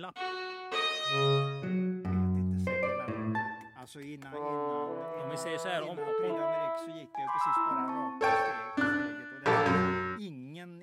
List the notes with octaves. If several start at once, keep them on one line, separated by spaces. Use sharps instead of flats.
F#4
D#5 D#6
C#3
F#3
F#2
C5
D5
A2
A5
D3
E3
A4
E4
G#5 D7
B5 C6 D6 G6
A#5 B5 E6
E4
C4
A5 C#6
A4 C#5 G5 A5
D4 F#6
A#1 G4 A4 A5
F#2